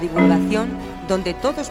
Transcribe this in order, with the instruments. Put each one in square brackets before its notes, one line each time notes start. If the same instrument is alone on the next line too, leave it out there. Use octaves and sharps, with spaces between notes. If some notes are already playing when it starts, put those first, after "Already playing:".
[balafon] F#3 C#4 A4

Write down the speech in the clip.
divulgación donde todos